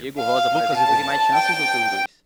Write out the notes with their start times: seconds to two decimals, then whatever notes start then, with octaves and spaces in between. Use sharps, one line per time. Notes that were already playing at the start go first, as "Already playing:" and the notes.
0.18 F5
0.76 A5
1.34 G5